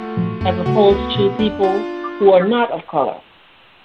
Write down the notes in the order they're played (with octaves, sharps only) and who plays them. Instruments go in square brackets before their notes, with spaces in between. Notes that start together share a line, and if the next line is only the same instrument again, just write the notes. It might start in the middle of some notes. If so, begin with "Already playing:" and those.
Already playing: [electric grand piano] A3 F4 F#4
[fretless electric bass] A2 F3
[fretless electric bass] F#2 [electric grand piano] A3
[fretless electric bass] C#3 G#3 [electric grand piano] F#4
[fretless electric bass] C#2 [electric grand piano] B3
[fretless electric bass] B2 G#3 C#4 [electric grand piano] B3
[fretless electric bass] F1 [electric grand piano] D4
[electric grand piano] F4